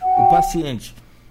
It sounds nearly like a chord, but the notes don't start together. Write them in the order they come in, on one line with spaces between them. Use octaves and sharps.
F#5 F#4 G5